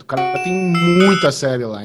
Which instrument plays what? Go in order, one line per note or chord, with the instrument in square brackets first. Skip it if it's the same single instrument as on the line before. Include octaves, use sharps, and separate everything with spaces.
[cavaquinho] F#4 [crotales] D7
[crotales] E7
E6 C7 E7
D#6 F#6 C#7